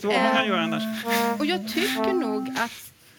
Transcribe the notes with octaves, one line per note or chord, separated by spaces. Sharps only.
A#3 C4
A3
G#3
A3
G#3 A#3
G3
A3
A#3
C4
A3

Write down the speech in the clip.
Det var många Göran där. Och jag tycker nog att